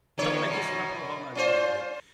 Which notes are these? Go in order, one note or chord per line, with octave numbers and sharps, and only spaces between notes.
E2 D3 C#5
F#2 B2
C#4 F4 C5